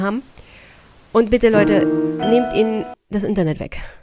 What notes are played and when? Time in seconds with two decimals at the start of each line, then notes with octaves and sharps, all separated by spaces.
1.54 D#3 E3 A#3
2.19 B3 E5 G7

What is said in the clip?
haben. Und bitte Leute, nehmt ihn das Internet weg.